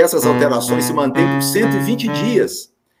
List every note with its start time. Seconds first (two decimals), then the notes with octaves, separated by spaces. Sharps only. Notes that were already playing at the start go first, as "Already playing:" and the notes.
0.22 B2
0.68 B2
1.15 C#3
1.62 C#3
2.07 D3